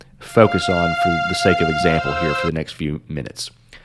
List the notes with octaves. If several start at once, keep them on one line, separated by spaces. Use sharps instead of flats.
F5
C5 E6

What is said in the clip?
focus on for the sake of example here for the next few minutes.